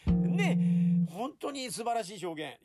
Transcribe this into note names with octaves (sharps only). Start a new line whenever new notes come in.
D#3 F3